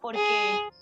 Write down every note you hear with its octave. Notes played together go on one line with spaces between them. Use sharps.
G#4